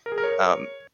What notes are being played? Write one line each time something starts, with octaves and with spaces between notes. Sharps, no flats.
A#4
G#4
A#4
C#5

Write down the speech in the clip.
Um,